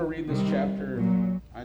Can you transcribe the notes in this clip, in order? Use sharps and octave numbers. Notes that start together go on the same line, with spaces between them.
C3 D#3 G3
A#2 F#3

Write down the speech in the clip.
to read this chapter. I